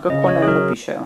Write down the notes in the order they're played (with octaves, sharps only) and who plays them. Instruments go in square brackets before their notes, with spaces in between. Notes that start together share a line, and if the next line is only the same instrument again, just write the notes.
[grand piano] C#3 [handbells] D#5
[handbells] C#5
G#4
[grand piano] F#3 [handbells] A#4